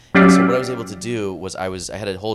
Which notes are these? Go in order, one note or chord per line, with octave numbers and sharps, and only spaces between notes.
F#3 C#4 G4 D5 E5 F5